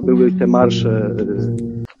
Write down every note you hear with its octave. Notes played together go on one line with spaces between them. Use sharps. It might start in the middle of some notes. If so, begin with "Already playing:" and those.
F#3
F#3
F#3
A#2
A#2
A#2
A#2
A#2
A#2